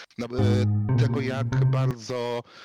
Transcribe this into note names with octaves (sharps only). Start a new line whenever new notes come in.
G#2
C3
A#2
C3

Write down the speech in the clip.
na, e, tego, jak bardzo